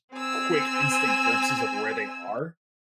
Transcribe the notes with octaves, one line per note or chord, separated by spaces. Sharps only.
C4 G#5 E6